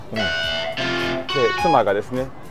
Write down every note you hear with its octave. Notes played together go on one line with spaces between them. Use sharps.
E5 F#5
C3 F4
F#4
G#5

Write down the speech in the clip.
うん。で妻がですね